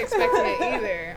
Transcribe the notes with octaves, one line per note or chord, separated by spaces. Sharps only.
B4